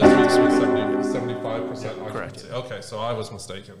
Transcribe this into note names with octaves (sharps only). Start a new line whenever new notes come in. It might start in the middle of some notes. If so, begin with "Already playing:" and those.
G#3 C4 D4 F#4 G4